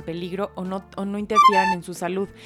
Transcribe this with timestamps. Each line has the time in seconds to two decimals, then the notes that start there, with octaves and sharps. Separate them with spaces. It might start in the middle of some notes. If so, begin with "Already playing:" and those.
1.35 D6
1.43 C6
1.51 A5